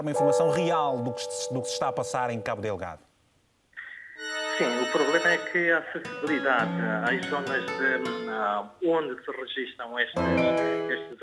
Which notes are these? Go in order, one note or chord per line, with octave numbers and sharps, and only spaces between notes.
B4 D5 G#5 A5
D#4 A4 F#6 A#6
B3
C#4
F3
F#3
F#5
B3
A4
F4
F2 D3 E3 C5
D3 G4 D#5 D7
G#4